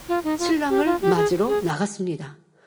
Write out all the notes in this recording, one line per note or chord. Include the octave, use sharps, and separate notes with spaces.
F4
D#4
F4
G4
F4
G4
G#4
G#4